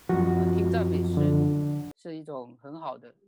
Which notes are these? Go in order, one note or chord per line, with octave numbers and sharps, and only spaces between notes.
F#2 F3 F#4
D3